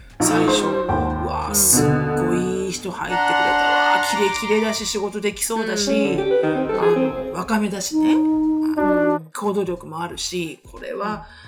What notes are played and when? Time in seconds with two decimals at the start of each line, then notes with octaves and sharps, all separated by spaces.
0.20 A#1 D#4 F4
0.48 C5
0.89 D#2 G5 B5
1.73 B2 D3
3.09 D4 F#5 A#5 C6
4.16 D6
5.87 C#4
6.04 D3
6.18 G4
6.31 B4
6.43 D#3
6.55 C4
6.69 A4
6.82 G#4
6.96 C4
7.92 D#4
8.77 D4 F#4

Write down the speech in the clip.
最初、ううんわうん。すっごいいい人入ってくれたわ。キレキレだし、仕事できそうだし、うん。あの、若めだしね。行動力もあるし、これは、